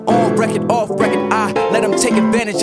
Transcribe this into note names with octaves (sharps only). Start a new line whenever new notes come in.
G#2 B2 D3 E3
G#2 C#4 D#4 F#4 B4
A4 A#4 C5 F5 G#5
F4
A3 C5 B5